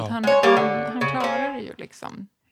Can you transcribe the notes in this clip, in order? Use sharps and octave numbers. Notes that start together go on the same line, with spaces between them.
G#3 C#5
G3 A#3 G#4 C#5
D3
C#3
C4 C#4